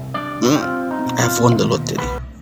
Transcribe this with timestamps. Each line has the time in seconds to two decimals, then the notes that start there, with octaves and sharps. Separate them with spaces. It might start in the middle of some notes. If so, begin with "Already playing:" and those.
Already playing: C2
0.14 G3 D4 D5
0.55 G4
0.61 C4 F4
0.91 D#4
1.06 B2
1.22 F4
1.52 D#2
1.98 G3 B3 B4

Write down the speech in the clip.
mm, I have won the lottery.